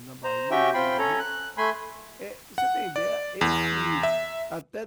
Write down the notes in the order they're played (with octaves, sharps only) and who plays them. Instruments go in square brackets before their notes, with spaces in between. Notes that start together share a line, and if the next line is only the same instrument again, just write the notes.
[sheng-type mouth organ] C5 A#5
C#4 F#4 G4 E5 G5
C4 F4 G5 B5 C6
C#4 A4 C#5 A#5
F#6
A3 G#5 B5 C6
[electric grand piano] F#5
D5
E2
E5